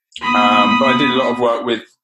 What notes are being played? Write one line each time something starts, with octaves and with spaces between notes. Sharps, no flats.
A#3 B3 B5 D#6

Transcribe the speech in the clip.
Um, but I did a lot of work with